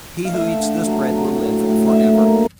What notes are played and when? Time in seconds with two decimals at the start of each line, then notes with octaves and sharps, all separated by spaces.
0.25 F5
0.33 A3 E5
0.59 D3
0.85 F#3
1.10 F#3
1.36 A2
1.62 A2
1.87 D3 E5
2.14 A#3